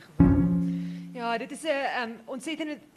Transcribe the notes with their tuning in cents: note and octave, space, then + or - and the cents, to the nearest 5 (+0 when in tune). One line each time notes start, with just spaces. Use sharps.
F3 +0 C#4 +10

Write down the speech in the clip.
geweld. Ja, dit is 'n um, ontsettend